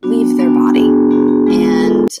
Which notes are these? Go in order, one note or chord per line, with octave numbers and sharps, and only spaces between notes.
B3 D4 F#4
B3 D4 F#4
B3 D4 F#4 G#4
B3 D4 F#4 G#4
G#4
G#3 B3 F4 G#4
G#3 B3 F4 A4